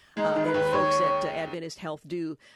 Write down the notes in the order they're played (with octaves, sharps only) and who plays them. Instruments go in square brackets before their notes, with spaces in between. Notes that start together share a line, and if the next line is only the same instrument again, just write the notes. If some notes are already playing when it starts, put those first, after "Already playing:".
[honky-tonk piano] G#3 [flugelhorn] D#4
[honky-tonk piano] D#3
[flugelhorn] B4
[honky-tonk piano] D#2
[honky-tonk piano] D#2 [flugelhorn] C#5